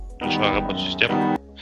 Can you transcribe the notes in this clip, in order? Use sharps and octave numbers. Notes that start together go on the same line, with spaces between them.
D#3 G3 B3 D#4
F#2
D#3 G3 B3 D#4